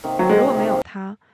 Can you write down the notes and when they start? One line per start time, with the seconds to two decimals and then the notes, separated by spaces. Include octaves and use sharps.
0.04 C3 D#3 A#3
0.19 F#3
0.29 G#3
0.54 C3 D#3 A#3